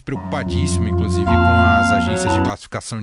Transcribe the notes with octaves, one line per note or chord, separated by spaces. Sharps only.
F#2
F2 F4
F2 A#3 C4 F5 A5
F2
F#3
F#2 B3 E4 A5